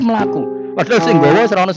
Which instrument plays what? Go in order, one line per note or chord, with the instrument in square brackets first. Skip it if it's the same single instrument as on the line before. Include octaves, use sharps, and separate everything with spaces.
[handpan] C4 G4 G#4
[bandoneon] E3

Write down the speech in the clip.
melaku. Padahal sing gawa ora